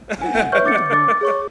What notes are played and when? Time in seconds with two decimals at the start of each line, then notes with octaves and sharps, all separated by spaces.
0.22 F#5 G#5
0.38 F#5
0.52 B4 C#5 E5 C#6 F6 G6
0.65 D6 A6 C#7
0.93 D6 A6
1.21 G#4 C#5 C#6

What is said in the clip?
Muito bom.